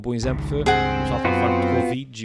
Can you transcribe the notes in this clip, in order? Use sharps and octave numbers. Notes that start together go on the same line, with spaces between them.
G#1 C#2 G#2
C#2 G2 C4 G#4 F#5
F#2 B3 F4 F#4